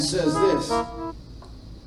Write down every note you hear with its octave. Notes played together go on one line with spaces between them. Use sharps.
D#4
E4 G#4
A#3 E4 A#4
E4